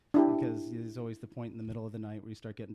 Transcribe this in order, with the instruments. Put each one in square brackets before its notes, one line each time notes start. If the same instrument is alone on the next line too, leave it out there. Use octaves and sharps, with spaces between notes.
[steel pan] D4 E4 G4